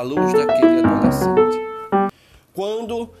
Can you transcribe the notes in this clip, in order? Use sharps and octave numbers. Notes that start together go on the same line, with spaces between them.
F#3
A4
E5
E4
G#1
C#2
F#3
A4
G3